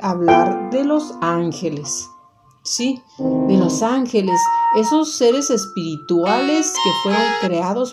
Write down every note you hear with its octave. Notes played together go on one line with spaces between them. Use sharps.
B3 F4 A4 G5
D2 C3 D#3 E3 C4
A#5
F#4
A#5 C6
G#4 A#4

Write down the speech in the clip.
hablar de los ángeles. Sí, de los ángeles, esos seres espirituales que fueron creados